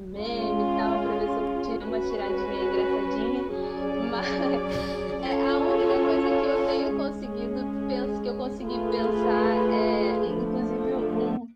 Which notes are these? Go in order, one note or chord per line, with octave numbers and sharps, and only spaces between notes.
G#3 C#4 F4
C#4 F#4 B4
F#3 C#4 G#4 D5
C#4 F4 A4 C#5
G#3 C#4 G#4
A3 F4 G#4 B4
D3 F3 A3